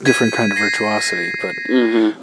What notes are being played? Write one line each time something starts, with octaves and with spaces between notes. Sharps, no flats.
G#6 B6 D#7
A#6 C7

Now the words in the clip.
a different kind of virtuosity, but mm-hmm.